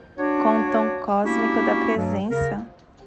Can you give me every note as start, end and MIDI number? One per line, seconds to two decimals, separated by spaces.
0.18 1.07 62
0.18 1.07 66
0.18 1.07 73
1.24 1.92 58
1.24 1.92 61
1.24 1.92 62
1.24 1.92 64
1.24 1.92 66
1.24 1.92 67
1.96 2.17 43
1.96 2.17 47
1.96 2.17 54
2.31 2.51 49
2.31 2.51 70